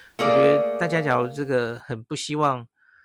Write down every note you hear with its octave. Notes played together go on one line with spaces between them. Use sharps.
A3 A#3 G#4 D5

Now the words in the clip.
我觉得大家假如这个很不希望